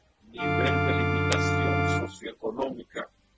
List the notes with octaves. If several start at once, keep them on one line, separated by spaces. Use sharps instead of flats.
F#2 D3 F4 A4 F5 D6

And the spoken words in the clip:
nivel de limitación socioeconómica